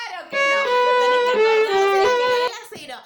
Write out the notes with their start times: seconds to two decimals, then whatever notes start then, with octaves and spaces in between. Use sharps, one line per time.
0.35 C#5
0.68 B4
1.37 A4
1.71 G4
2.04 B4